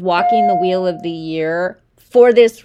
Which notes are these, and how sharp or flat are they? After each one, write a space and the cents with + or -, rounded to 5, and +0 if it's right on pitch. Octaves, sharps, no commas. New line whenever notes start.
F5 +20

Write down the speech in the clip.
walking the wheel of the year for this